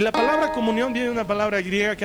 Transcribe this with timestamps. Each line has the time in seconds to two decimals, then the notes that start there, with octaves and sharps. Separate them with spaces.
0.14 D#4 G#4